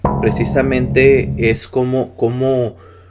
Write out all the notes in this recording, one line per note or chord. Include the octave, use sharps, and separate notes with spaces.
F1 C#2